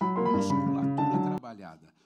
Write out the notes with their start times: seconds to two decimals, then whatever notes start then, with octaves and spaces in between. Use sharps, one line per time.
0.01 F#3 B5
0.16 A#3 C6
0.25 B5
0.34 G2
0.50 C#3 B5
0.66 C#3
0.82 C#3
0.98 D3 A5
1.14 F#3